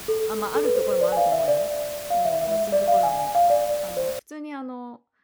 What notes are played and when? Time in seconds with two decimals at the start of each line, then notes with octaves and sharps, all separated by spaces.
0.08 A4
0.55 A4
0.65 B4
0.75 C5
0.90 C5
1.01 D5
1.12 G#5
1.17 F5
1.32 E5
1.48 D5
2.10 F5
2.25 E5
2.41 E5
2.52 E5
2.72 D5
2.88 F5
3.03 G#5
3.19 G#5
3.35 F5
3.50 D5
3.97 C5